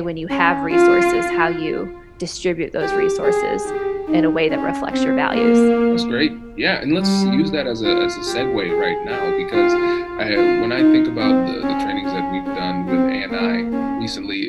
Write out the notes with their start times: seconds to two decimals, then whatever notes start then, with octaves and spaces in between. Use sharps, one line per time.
0.30 C#4
0.71 F4
2.81 G4
3.23 G#4
3.65 G4
4.07 D#4
4.49 C#4
4.91 C4
5.33 A#3
7.01 G3
7.85 F4
8.27 G4
8.69 G#4
9.10 G4
9.53 F4
10.36 F4
10.78 D#4
11.20 C4
11.63 C#4
12.04 C#4
12.46 C#4
12.88 C4
13.30 A#3
13.72 C#4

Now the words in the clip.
when you have resources, how you distribute those resources in a way that reflects your values. That's great. Yeah, and let's use that as a as a segue right now because I, when I think about the the trainings that we've done with ANI recently,